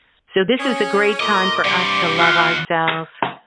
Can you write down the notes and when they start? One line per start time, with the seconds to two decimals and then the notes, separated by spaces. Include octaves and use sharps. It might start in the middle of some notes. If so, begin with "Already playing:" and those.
0.60 C#4 D#6
1.20 A#2 A3 A#4 D#5 D6
1.64 G2 C3 G3 G4 D5
2.19 D#2 F4 F#6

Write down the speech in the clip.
So this is a great time for us to love ourselves,